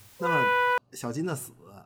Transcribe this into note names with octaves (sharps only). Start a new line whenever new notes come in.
B4